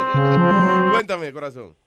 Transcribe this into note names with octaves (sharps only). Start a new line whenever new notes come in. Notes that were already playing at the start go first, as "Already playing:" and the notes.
Already playing: C4
C#3
F3
G3
F#3